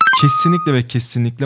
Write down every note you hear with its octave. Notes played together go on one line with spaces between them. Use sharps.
E6
G6
C6
D#6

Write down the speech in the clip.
kesinlikle ve kesinlikle